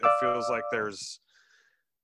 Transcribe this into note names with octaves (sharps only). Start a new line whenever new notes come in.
D5 F5 D6 E6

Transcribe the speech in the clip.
It feels like there's